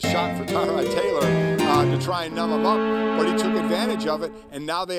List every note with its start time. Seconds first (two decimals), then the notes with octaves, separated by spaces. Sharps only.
0.03 F2 C4 A4 D#5 F5
0.48 G3 F4
0.82 A#4 B4
1.21 E3 G#3 D#4 G4 G#4
1.58 D4 F4 G5 A#5
1.74 C3 A#3
2.34 A3 C#4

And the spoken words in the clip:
shot for Tyrod Taylor uh, to try and numb him up but he took advantage of it, and now they